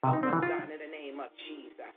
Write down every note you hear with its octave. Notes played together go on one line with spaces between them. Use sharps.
C3
D#4
C4
E3
F4